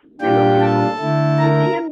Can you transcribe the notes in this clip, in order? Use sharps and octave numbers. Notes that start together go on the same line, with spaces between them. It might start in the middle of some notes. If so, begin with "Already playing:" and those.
A#2 G3 D4 F4 G4 G5
A4 A5
D3 A3 E4
A#4 A#5